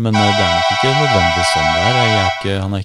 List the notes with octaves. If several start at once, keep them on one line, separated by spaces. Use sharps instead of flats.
E5 F#5 G5 B5 C#6